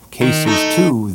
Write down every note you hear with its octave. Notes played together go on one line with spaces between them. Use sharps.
D#3
A3 D#4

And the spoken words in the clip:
cases to